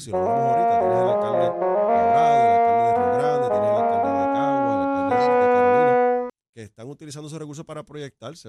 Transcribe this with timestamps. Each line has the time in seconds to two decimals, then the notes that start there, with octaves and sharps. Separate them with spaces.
0.13 F#3
0.27 A#3
0.81 F#3
1.08 G#3
1.34 F3
1.61 F#3
1.75 G#3
1.88 A#3
2.96 B3
3.23 B3
3.50 G#3
3.77 A#3
4.04 C#4
5.11 B3